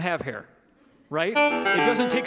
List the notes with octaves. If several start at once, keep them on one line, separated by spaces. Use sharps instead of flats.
D4
E2
G3
D3
B3
E3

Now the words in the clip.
have hair, right? It doesn't take